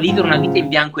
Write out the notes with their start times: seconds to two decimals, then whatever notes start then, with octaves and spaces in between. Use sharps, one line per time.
0.08 G#2 F3 C4
0.33 C#3